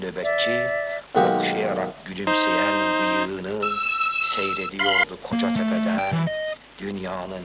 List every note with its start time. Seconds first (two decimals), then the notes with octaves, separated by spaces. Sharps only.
0.24 D5 E5
1.15 B1 D#3 G#3 A#3 F#4 G4
2.27 D#4 C5
3.63 E6
4.79 F5 B5 C6
5.32 A#3
5.56 A3
5.98 G5
6.12 E3
6.27 D#5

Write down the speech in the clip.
nöbetçi okşayarak gülümseyen bıyığını seyrediyordu koca tepeden dünyanın